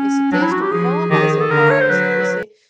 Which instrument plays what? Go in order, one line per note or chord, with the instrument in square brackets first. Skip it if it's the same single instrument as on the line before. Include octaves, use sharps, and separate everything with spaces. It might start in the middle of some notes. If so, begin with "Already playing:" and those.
Already playing: [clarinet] C#4
[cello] F#3 [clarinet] D4
[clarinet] E4
F#4
G4
[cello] F3 [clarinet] G#4
[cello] D#3 [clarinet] G4
[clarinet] G#4
G#4
A4
[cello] D3 [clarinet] A#4
[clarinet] C#5
C5
[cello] F#3 [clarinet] B4